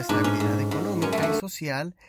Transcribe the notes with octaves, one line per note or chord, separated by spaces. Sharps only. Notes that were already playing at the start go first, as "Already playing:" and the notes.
Already playing: F4
G#2 D4
C#4
G#2
G#2
F#2 C#4
A3
D3
A3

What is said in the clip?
estabilidad económica y social,